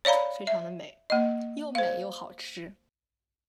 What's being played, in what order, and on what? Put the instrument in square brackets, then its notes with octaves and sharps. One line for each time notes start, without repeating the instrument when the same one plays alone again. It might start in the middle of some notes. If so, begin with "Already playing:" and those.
[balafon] C#5 D5 F5 A#5 B5
E5
A#3 D#5
C5 F5